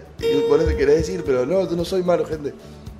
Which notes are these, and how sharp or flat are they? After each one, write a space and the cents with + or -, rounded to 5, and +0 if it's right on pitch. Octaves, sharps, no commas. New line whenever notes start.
A#4 -20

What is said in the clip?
Y vos le querés decir, pero no, yo no soy malo, gente.